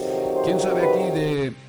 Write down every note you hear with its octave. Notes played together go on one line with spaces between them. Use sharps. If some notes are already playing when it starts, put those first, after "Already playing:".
Already playing: F2 C3 D#3 F#3
C5
B4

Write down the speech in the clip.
¿Quién sabe aquí de